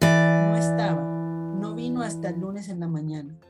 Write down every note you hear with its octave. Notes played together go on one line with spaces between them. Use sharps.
E3 D5